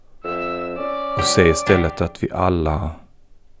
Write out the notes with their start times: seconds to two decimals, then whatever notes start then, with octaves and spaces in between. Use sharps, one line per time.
0.24 F2 E5 E6
0.78 C#4 D5
1.19 G4
1.67 D4 G4